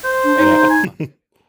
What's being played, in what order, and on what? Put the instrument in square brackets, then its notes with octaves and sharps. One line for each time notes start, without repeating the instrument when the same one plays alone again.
[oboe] C5
[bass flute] D4
D#4
[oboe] G#5